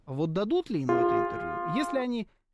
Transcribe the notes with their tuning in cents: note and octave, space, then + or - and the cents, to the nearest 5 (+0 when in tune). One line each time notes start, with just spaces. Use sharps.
F4 +0 G#4 -45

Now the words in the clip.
А вот дадут ли ему это интервью? Если они